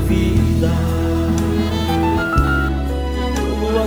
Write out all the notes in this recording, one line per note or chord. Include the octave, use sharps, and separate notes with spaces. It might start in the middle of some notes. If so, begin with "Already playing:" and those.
Already playing: E3
A2
A2
E3
E3
A2
A2
E3 G5
A5
E3 F6
E6
F6